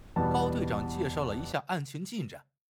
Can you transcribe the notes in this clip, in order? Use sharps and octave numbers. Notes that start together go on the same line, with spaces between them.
E2 B2 G3 B3 A5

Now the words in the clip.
高队长介绍了一下案情进展，